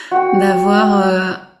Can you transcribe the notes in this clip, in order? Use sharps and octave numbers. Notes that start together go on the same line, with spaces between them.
F#4 G5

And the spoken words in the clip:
d'avoir